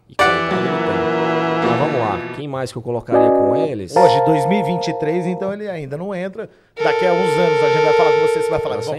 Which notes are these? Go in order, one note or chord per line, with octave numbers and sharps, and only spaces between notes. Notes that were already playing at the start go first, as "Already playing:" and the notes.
E3 G4 D5 F#5
F#2 A#2 F#3
B2 F3 A#3
C#4 F#4 B4 D5 D#5 G#5
A#4 C5 F5 A5 A#5
A4 A#4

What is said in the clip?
E qualidade ele tem. Mas vamos lá. Quem mais que eu colocaria com eles? Hoje, 2023, então ele ainda não entra. Daqui a uns anos a gente vai falar com você, você vai falar, Ah, vou